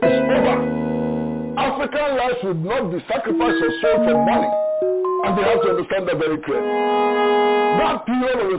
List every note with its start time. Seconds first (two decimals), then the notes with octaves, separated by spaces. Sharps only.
0.02 D#2 C4 B4 C5 E5
3.30 E4
3.49 G#6
3.84 D#5
3.98 A#3
4.15 G#5
4.35 D#5
4.52 D#5
4.82 F#4
5.05 C6
5.19 F5
5.46 A#4
5.61 E6
6.54 G#3 A#3 B3 G#4